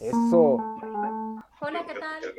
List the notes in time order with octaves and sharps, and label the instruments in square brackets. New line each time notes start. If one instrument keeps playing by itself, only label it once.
[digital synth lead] A#3
A3
A3
G#3
A3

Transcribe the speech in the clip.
Eso. Hola, ¿qué tal?